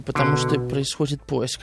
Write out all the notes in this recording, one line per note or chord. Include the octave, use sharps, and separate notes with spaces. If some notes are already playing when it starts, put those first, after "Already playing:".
B2 D3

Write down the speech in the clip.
Потому что происходит поиск.